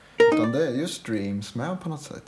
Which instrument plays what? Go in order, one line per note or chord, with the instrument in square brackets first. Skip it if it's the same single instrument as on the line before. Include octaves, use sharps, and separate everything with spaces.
[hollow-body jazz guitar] A#4
D#4
D5